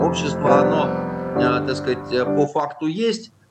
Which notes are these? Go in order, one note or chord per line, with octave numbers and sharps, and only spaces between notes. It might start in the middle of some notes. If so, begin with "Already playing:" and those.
Already playing: F1 F2 C3 E3 A3
F2 C3 G3 B3 D4
G2 D3 G3 D4
D3 G3 D4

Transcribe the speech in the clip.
Общество, оно, а, так сказать, по факту есть.